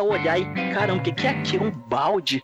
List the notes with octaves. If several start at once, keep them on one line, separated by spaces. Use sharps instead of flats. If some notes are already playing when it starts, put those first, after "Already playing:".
D2 G2 D4 A4 F#5 C6
F#3 G3 C4 D#4 B4 F5
A#2 C#3 B4 F5
G2 D3 D#3 G3 A3 B3